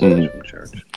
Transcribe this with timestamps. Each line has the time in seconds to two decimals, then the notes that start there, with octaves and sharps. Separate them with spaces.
0.03 B4
0.10 C5
0.18 D5